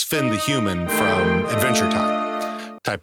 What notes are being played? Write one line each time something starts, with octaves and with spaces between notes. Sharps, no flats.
D#4 D#5
D#3 E3 G3 A3 G5 C6
A3 D4 F4 D#5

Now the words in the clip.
Finn the Human from Adventure Time, type